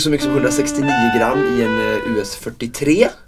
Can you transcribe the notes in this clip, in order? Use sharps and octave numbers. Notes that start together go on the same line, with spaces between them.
D4
F#5 A5
G4
B4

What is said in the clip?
så mycket som 169 gram i en eh, US 43.